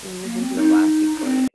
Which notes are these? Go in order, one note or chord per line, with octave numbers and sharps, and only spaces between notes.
A#3
C4
D#4
D#4
C4